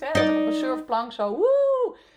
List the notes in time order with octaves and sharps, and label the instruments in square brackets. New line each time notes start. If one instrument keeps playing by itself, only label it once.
[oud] D#4 D5